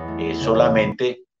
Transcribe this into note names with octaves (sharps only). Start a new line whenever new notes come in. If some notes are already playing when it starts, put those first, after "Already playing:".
Already playing: E2 E3 D#5 F#5
A3
A3
C#3
E3
B2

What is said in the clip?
eh, solamente